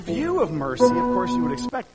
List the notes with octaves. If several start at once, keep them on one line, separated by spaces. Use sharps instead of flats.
A2 E3
B2 B3 B4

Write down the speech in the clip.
view of mercy. Of course, you would expect